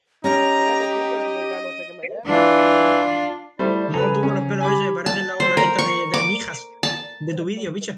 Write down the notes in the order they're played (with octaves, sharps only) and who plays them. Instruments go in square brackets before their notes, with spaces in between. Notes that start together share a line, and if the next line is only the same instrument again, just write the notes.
[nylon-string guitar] C#4 [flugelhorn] D#4 [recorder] G4 [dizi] A#5
[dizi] D#5
[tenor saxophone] E3 [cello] D4 F4
[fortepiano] G3 A3 C5 [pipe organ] E4 D5
[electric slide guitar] C#3 G#4 A#5 [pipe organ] F3 [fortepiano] A4 B4
[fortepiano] C#4
[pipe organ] G4 [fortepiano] G#5 B5 D6
[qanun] A5
C5
A#4
C#6
D6
A5